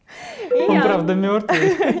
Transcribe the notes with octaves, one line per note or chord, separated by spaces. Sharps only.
B4
F4
D#4